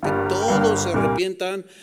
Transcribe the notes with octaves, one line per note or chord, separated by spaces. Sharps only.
G1 G2 G3 A#3 F4
A#4
G5
G1 G2 G3 A#3 F5
C2 A#2 G3 A#3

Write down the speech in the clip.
que todos se arrepientan